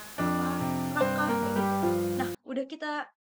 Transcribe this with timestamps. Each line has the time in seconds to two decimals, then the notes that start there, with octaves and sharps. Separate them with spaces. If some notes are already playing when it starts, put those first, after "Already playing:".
0.18 F2 D4
0.60 C3
1.00 G2 C4 C5
1.28 A#3 A#4
1.42 G2
1.56 G3 G4
1.82 G2 F3 F4